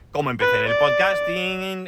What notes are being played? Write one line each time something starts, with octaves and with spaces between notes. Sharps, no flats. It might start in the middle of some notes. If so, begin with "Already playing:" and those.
B4
D5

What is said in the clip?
cómo empecé en el podcasting,